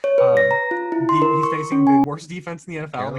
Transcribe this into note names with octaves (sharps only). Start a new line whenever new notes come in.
C#5
B4
A#6
A#5
F4
E4
C6
A#4
C#6
C#4
G#5